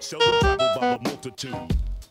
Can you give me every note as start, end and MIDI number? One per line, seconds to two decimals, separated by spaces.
0.20 0.31 70
0.32 0.42 70
0.43 0.54 67
0.59 0.74 76
0.82 0.94 59